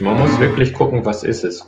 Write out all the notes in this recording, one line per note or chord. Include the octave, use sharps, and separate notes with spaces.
G3
G2
A#2